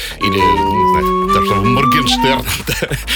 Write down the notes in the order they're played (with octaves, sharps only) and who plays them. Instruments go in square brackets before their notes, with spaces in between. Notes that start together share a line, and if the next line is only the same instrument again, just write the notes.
[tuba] G2 [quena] C#6
[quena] B5
A#5
[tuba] F#3 [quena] B5
[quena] C#6
[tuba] G3 [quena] D6
[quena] C#6
C#6
[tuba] B3 [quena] D6
[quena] C#6
G5
A#5